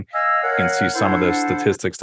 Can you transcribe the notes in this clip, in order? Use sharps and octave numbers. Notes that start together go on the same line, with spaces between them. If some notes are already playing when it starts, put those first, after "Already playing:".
D#5 F5 G#5 E6
A#4 C#5 F5 F#5
D4 E4 A4 C5 F#5